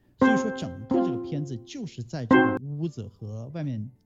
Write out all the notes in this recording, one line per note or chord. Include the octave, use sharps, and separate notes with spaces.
C4 C5
C4 F4
C4 D#4 F#4 C5